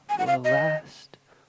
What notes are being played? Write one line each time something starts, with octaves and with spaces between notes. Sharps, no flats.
G#5
F#5
F5
D#5